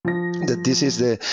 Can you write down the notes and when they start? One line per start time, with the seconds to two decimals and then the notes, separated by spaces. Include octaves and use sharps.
0.05 F3 A#6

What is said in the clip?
That this is the